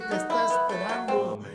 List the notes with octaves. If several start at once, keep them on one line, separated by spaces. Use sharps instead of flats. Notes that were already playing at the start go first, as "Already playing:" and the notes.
Already playing: F#4
D#4
E4
B3
A3
F#3
C4